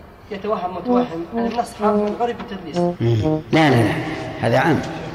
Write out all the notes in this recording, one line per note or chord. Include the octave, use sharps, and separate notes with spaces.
B3
A#3
G#3
F3
D#3
A#2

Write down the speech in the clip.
يتوهم متوهم أن من أصحاب من عرف بالتدليس. لا لا لا هذا عام.